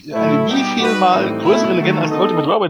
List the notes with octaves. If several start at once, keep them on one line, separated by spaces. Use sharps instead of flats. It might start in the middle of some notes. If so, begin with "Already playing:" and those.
A2 F#3 A3 E4
B2 G3 B3 D#4 G4
G3 D#4 F#4 B4
A2 E3 G3 C4 D#4
B2 A3 E4
D#3 F#3 A3
B3 D#4 A4 D#5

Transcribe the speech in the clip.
eine wie viel mal größere Legende als der Ultimate Warrior.